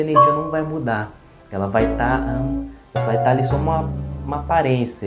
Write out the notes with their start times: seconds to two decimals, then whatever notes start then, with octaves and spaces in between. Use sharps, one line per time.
0.14 D#4 D5 C6 C#6
1.79 A1 C#4 E5
2.96 B2 C#5 F5 F#5
3.50 D2 C#3 G3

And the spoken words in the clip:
energia não vai mudar. Ela vai estar tá, vai tá ali só uma, uma aparência.